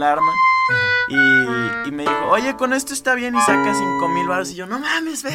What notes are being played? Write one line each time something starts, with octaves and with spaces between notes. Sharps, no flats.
C6
B4
F#5
A#3
D4 E4 A4
D5 G#5 C6
C#3 A#4 B5